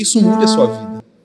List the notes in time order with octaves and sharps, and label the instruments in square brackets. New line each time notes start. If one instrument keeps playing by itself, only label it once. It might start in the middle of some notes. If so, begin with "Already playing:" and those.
[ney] A3